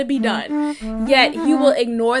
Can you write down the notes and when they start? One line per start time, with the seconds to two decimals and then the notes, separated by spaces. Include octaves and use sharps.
0.16 A3
0.48 D4
0.81 A3
1.06 D4
1.13 C4
1.24 D4
1.35 E4
1.45 C4